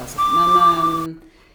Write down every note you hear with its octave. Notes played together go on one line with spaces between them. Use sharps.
D6